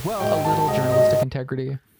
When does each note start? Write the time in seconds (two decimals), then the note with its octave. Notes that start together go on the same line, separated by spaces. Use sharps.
0.20 G#2 G5
0.44 A5
0.68 G#2 D#5
0.92 D#5